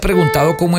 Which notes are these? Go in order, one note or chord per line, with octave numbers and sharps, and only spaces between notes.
A4